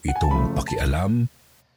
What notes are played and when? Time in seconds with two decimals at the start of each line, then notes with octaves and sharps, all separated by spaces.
0.08 F#5
0.15 G#5
0.23 A5
0.31 F#1 F#2 F3 A3 B5
0.68 A5